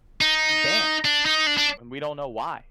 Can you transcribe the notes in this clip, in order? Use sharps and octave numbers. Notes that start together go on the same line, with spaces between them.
D#4
D4
D#4
D4
D4